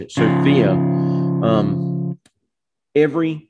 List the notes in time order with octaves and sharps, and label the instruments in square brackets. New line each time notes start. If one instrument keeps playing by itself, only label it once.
[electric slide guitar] C#3 F3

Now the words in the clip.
at Sophia, um, every